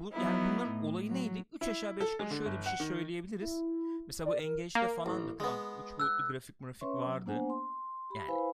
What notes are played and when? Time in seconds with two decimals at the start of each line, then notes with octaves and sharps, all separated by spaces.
0.14 F#3 B3 D#4 E4
0.69 A2
1.10 F#3
1.61 E4
2.01 A4
2.19 G#3
2.31 D3
2.45 G1
2.66 F#5
2.80 D#3
3.41 E4
4.25 D5
4.39 A#4
4.75 A#3
5.06 A1
5.40 G#3 B3
6.00 E6 F#6
6.81 C#4 B4 C#5 E5 C6 C#6
7.05 F#3
7.26 A#3 B3 D4 C5 F#5 G#5
7.50 C6
8.10 G4 B5
8.28 E4 B4 C5 F5 G#5 B5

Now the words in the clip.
bu? Yani bunların olayı neydi? 3 aşağı 5 yukarı şöyle bir şey söyleyebiliriz. Mesela bu Engage'de falan da tamam 3 boyutlu grafik grafik vardı. Yani